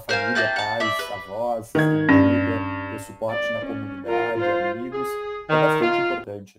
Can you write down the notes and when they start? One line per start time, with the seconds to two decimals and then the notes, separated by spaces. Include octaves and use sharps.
0.09 A#4 C5 F5 G#5
0.35 A#3 E4 G5 A5
0.56 F#5 A5
0.80 D5 E5
0.99 B4
1.75 D#3 G#6
2.09 G2 C#4
3.30 D5
3.65 C#4
4.07 F4 A#4
4.37 F4 C5
4.93 G#4
5.49 D#3
5.81 F4